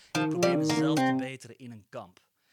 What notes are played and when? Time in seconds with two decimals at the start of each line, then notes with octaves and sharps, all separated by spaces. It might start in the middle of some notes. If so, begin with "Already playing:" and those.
0.15 D#3 F3
0.35 F3
0.43 G3
0.55 D#3
0.70 A#3
0.76 D#3
0.97 C3 C4